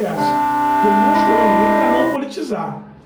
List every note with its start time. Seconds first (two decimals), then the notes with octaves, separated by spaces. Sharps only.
0.16 C3 D4
1.15 E4 D#5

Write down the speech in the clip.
essa: que ele não escolheu ninguém para não politizar.